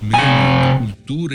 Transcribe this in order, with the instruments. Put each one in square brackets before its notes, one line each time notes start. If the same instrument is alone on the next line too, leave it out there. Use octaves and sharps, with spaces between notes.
[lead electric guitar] C3 G#5